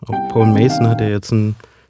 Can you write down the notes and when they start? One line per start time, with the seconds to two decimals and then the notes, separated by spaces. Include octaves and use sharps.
0.12 C2 G5
0.40 G5
0.54 C3 D#3
0.70 F5